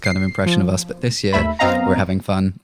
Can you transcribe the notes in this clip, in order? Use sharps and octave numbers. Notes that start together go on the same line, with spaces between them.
C7
F3
D#2 A3 E5 B5
F#2 B3 C4 D#5 F5 A#5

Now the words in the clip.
kind of impression of us. But this year we're having fun,